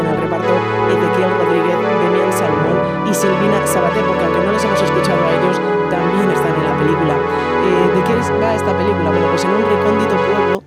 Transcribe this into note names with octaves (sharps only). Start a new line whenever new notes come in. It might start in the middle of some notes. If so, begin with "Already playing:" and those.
Already playing: A2 F#3 F#4 A4
G#4 B4
B4 D5
E2 D3 F#3
A4 C#5
A4 C#5
B4 D5
A4 C#5
E2 D3 F#3 G#4 B4
F#4 A4
G#4 B4
F#2 C#3 F#3
A4 C#5
G#4 B4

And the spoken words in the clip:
en el reparto Ezequiel Rodríguez, Demian Salomón y Silvina Sabater. Porque aunque no les hemos escuchado a ellos, también están en la película. Eh, ¿De qué va esta película? Bueno, pues en un recóndito pueblo,